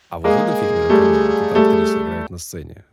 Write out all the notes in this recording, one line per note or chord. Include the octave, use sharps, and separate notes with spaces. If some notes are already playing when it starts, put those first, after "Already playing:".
G#3 A#3 G#4
G3 A3
G3 A3